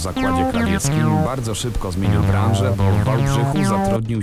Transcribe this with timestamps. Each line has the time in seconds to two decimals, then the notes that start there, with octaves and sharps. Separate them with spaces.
0.16 C4
0.54 A#3
0.66 G3
0.84 C#3
0.92 D#3
2.04 G#2
2.23 G2
2.80 G2
2.92 G#2
3.06 C3
3.18 C#3
3.56 G3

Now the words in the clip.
zakładzie krawieckim, bardzo szybko zmienił branżę, bo w Wałbrzychu zatrudnił